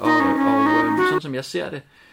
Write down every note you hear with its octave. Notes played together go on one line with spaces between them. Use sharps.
D#4
C#4
C#4
D#4
F#4